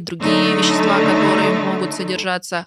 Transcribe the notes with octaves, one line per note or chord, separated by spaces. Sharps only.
D3 F#3 A3 D#4